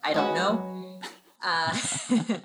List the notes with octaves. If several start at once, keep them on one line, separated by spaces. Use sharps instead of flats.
G#3 C#4 F#4 B4 D#5
F#3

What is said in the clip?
I don't know. Uh,